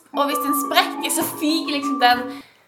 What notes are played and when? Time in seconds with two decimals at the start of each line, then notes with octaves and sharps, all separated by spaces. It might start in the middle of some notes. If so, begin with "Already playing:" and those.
0.13 C#4 A5
0.30 B4 D6
0.41 C#6
0.47 C#4 D6
0.64 G#4 C#6
0.81 E4 C#6
0.93 G#5
0.98 E4 A5
1.08 B5
1.15 E4 A#5
1.32 G#4 B5
1.49 C#4 C6
1.66 G#4 C#6
1.82 C#4 D6
1.99 B4 C#6
2.16 B4 B5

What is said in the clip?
og hvis den sprekker, så fyker liksom den